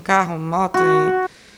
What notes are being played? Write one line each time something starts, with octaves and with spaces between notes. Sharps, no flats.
F#4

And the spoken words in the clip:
carro, moto e